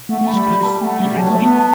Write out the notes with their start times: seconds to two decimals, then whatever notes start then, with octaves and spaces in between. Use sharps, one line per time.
0.09 A3 F#5
0.21 A3
0.27 B5
0.34 G3
0.45 B5
0.63 A5
0.81 A3 F#5
1.00 G3
1.17 F#3 A5
1.30 A3
1.42 B3